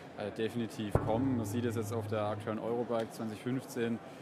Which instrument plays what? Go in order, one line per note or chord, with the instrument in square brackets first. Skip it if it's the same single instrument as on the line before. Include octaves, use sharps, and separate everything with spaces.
[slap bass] G#2 C#4 D4